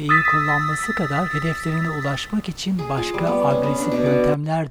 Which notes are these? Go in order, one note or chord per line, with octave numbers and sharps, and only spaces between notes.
D#6 E6 A6 B6
G#4
F4
G3
B3
C#4
B3
D4
B2
D5